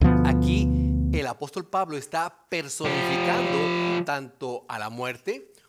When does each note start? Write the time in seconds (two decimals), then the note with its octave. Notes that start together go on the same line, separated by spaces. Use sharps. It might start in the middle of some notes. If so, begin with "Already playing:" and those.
0.01 D2 B2 F3 B3
2.85 F3 G4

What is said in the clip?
Aquí el apóstol Pablo está personificando tanto a la muerte